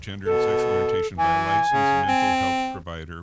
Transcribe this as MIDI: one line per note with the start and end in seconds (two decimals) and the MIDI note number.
0.25 0.97 47
0.25 1.07 69
1.18 1.61 52
1.18 2.33 80
1.71 2.01 49
2.08 2.76 60